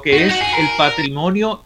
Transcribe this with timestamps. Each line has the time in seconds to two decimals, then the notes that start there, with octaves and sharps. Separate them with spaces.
0.12 F#4
0.18 D#4
0.29 F#4
0.41 G#4
0.53 A#4